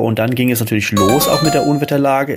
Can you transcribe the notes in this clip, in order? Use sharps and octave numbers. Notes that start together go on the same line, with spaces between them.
C#5
G5
C#4
D5
F5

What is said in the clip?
Und dann ging es natürlich los auch mit der Unwetterlage.